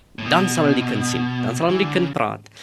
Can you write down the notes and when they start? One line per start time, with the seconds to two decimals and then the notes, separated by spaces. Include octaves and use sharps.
0.19 A2
0.26 B2
1.69 E3
1.82 D3
1.94 C#3